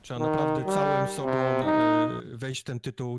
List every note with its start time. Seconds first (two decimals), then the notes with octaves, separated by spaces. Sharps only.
0.18 D#3
0.66 G3
1.23 C3
1.64 D#4